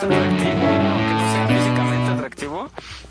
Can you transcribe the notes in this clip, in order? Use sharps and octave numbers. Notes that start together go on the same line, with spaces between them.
G3
F#2 D3 F#3
G2
F#2
F#2 E4
F#2
C#4 E4
G2
G2
A2
B2 B3 D4